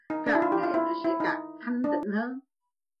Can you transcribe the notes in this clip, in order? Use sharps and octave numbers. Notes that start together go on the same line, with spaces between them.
D#4
D4
E4
F4
G4
F4
E4
E4
D#4
D4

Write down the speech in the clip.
càng ngày nó sẽ càng thanh tịnh hơn.